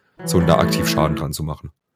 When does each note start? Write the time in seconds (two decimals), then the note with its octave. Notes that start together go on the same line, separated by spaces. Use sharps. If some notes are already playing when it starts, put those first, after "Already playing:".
0.19 E3 F#3
0.40 G2 G3
0.61 A2 A3
0.82 E3
1.03 C#3